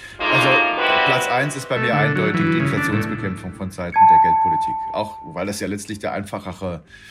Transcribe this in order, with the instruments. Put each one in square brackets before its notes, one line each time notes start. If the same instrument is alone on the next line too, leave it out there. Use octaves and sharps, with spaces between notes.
[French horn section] F#2 A2 G#3 A#3 D#4 F4
G3 G#3 C4 E4 F#4 B4
[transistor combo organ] A3
D3
F#3
E3
C#3
D4
A2
[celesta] A5 G#6 C#7